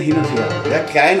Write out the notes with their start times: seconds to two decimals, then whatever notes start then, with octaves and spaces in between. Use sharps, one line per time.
0.11 C3
0.24 D3
0.36 D#3
0.50 F3
0.65 D3
0.70 D#3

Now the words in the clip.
hin und her. Ja, klein